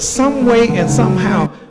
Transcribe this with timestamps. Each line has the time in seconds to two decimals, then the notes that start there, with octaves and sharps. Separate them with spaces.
0.23 A3
0.41 G#3
0.69 D3
0.79 C#3
0.88 D#3
0.98 F#3
1.26 G#3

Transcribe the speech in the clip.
some way and somehow,